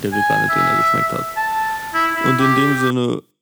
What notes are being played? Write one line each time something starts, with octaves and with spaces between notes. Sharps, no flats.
G#5
E5
A5
E4
E4
G4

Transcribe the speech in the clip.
der vegane Döner geschmeckt hat. Und in dem Sinne